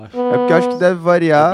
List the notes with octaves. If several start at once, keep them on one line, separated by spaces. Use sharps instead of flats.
B3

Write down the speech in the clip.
acho. É porque eu acho que deve variar.